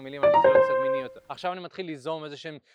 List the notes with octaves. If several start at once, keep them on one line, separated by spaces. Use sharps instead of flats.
D5
A#5
C5
C5